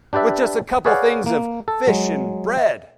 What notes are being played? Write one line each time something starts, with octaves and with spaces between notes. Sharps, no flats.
D4 G4 B4 D5 E5
G#4 B4 C#5 D5 F5 F#5
A#3
A4
F#3 G#3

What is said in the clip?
with just a couple things of fish and bread.